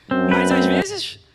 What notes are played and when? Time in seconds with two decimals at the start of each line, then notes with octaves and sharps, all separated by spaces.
0.11 F#2 C4
0.31 B4
0.51 C4